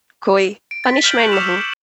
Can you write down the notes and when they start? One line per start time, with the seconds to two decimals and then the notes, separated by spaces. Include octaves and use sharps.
0.71 D7
0.84 A6 B6
1.04 F6 G6 F#7
1.19 C#6 F#6
1.31 D6 E6 C#7 E7 F7